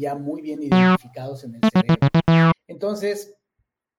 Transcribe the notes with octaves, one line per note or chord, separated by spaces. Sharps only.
F#3
A3
F#3
E3
C#3
E3
E3